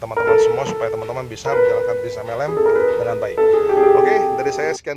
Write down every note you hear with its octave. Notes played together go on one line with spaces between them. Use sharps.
A#4
A4
A#4
B4
G#4
A4
A#4
B4
A4
G#4
G4
G#4
G4